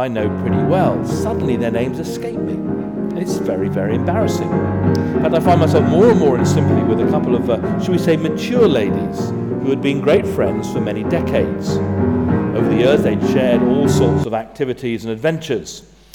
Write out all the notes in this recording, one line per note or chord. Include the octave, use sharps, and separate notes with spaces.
F#1 F#2 C#3
G#1 F#2 D3 G3
B1 B2 G#3 C#4 E4
F1 D#2 D#3
D#3 G3 B3
E2 B2 F#3
C#3 F3 A#3
G#2 E3 G3 A#3 D#4
C#2 C3 D#3 G#3
C3 F3 G#3 C#4
D#3 F#3 A3 D4 G4
G2 D3 F#3
G1 F2 C#3 F3
E3 A3 C4 F4 G#4
G1 F#2 D#3 G#3 C#4
E2 C3 D#3
E2 C#3 F#3 A3
G1 F2 D3 F#3
B1 B2 G#3
E2 C3 F3
G1 F#2 D3
B2 F#3 A3 C#4 F4
C3 E3 G#3 B3
F2 C#3 F#3
B1 A2 E3 G#3
E3 G3 C4
D#3 G3 A#3
F2 C3 D#3 G#3 B3
G#1 G2 D#3
A#1 A#2 F#3 A#3
C#3 F#3 B3 D4
C2 B2 G3
F1 D#2 D#3 F#3 A3
B2 G3 B3 E4 G#4
D#2 D#3 G#3
F1 E2 B2 G#3 C4
G2 D#3 G3
G1 G2 D#3 G#3
F1 E2 B2
A#1 G#2 D#3
D2 C#3 F3 A#3 C#4
G2 E3 G#3
C#2 B2 G3
E2 B2 G#3
F1 D#2 D3 F#3